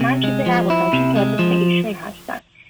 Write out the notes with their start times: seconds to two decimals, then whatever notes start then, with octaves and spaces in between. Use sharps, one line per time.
0.01 C3
0.24 G#3
0.46 F3
0.70 E4
0.93 C3
1.15 G#3
1.39 F3